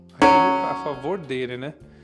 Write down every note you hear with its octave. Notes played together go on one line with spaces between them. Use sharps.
F#3 C#4